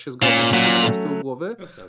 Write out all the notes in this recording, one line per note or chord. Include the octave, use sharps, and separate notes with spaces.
A#2 C#4
A#2 F#3
A3